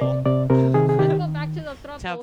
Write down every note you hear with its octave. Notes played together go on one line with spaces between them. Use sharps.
C3 D5
C3 D5
C3 A#4
D#3 G#4
G#4
D#3 G4